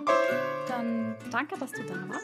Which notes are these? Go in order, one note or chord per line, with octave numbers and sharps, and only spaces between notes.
C5 C#5 E5 C6 D6